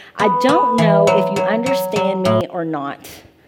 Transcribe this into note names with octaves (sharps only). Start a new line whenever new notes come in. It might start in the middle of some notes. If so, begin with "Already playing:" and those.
B3
B3
E3
F#3
F#3
F#3
F#3
A2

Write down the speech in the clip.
I don't know if you understand me or not,